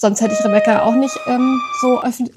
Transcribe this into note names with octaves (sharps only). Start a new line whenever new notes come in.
D#5
D#6
D6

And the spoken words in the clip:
Sonst hätte ich Rebecca auch nicht ähm, so öf